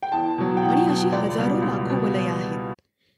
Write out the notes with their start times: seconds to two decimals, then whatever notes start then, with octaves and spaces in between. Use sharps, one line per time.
0.03 G5
0.12 E2 A5
0.38 B2 F#3
0.57 G5
0.62 E2 F#5
0.87 B2 F#3
1.12 C#2 D5
1.38 B2 G3
1.62 C#2
1.87 B2 G3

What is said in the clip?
आणि अशी हजारो लाखो वलयं आहेत.